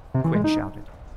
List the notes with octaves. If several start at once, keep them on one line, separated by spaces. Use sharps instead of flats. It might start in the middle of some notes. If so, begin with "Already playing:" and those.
C3
E3
G#3
D#4